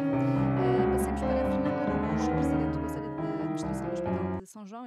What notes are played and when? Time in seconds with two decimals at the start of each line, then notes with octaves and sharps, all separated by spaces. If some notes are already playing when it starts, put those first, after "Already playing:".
Already playing: D#3 C#4
0.13 C3
0.35 C2
0.57 B2
0.78 C#2
1.01 C#2
1.22 D3 C4
1.44 G2
1.65 D3
1.87 D#2 G#3
2.03 A3
2.09 D#3
2.20 B3
2.31 D#2
2.37 C#4
2.52 C#3 D#4
2.74 C#3
2.96 C#3
3.18 D#3 E4
3.39 D#3
3.62 C2
3.84 F3
4.06 F#2